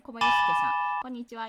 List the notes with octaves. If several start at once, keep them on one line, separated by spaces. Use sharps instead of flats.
G#5 B5 D6 A6 E7 G7